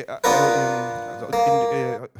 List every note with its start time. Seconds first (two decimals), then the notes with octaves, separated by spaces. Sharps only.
0.24 B3 D4 F4 A#4 B4
1.33 A#3